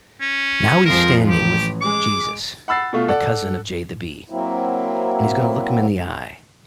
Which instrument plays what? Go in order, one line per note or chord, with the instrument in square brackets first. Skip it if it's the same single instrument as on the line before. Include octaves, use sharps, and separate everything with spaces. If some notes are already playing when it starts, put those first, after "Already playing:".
[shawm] C#4
[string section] F2 F3 G#3 [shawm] A#4
[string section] A1 [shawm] G4
[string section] G#3 [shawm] D6
[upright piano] F#5 B5 E6 A6 C7
B2 A3 F4
A4 D5 F#5
[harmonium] F#3 A#3 C4 E4